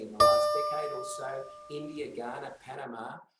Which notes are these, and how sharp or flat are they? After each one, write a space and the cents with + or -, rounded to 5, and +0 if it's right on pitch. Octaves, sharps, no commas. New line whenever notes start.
D5 +30